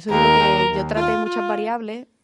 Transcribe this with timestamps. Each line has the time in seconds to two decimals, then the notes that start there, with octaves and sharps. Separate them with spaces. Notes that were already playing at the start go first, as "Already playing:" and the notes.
0.11 D#2 A#4
0.39 D#2
0.68 D#2
0.97 F4
1.25 F4